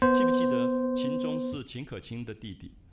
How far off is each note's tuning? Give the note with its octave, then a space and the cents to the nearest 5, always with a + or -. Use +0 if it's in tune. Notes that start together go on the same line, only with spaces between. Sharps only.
B3 +5 C5 -10